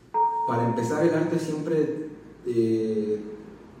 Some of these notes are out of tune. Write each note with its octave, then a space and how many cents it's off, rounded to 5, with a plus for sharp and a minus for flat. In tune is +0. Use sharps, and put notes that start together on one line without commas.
A4 +0 A#5 +0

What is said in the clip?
para empezar, el arte siempre, eh,